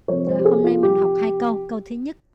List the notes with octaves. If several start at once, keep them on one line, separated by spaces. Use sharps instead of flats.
C3 F3 C#5
C5
G4
G#4
F4
G4